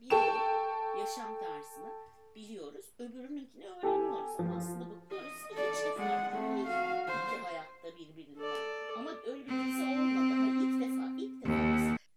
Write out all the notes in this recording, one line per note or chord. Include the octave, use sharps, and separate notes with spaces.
A4 G5 C#6 E7
G4 A4 G5 G#5
F3
D#5
A4 D5
G#3 F#5
A3 C4
F#4 F5
C5
A4 D5
C4
D#2